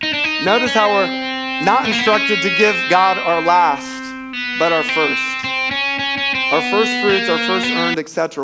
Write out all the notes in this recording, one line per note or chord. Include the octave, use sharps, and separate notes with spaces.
D#4
D4
D#4
D#4
C#4
C4
A3
A#3
B3
C4
C#4
C4
B3
C4
C4
C#4
C#4
C#4
C4
B3
A#3
B3